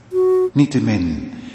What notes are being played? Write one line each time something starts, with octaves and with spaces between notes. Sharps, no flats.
F#4